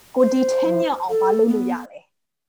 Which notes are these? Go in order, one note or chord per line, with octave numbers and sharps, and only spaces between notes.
C5
A4
B3